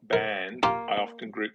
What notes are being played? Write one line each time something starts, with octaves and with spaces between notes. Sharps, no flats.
A#4
A#3 F4 G4